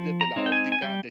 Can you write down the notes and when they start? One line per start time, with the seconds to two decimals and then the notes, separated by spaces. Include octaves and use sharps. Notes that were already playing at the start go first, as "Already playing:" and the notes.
Already playing: F3
0.21 A#5
0.36 G#3 C4 D#4
0.46 G5
0.52 G#5
0.72 G#5
0.82 G3 G5